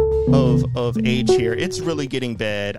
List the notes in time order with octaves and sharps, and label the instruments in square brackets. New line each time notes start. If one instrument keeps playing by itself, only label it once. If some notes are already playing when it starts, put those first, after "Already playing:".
Already playing: [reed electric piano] C#2 A4
C#3 E3 B3
B2
A3
F#4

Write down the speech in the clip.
of of age here. It's really getting bad.